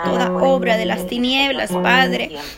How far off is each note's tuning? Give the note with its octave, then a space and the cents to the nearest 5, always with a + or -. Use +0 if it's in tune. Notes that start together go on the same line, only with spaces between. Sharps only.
F#3 -30
F#3 -45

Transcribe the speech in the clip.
toda obra de las tinieblas, Padre.